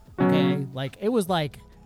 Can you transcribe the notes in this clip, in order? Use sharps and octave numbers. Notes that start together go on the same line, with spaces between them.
B2 F#3 C#4 F#4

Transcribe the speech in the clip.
Okay? Like it was like